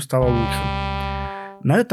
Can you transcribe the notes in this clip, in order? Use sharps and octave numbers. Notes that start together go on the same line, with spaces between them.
C#2 G3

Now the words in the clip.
стало лучше. На этот